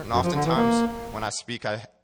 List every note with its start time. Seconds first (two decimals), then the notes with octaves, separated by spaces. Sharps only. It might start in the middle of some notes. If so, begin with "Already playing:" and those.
0.13 F#2
0.24 F3
0.34 D3
0.45 E3
0.56 A#3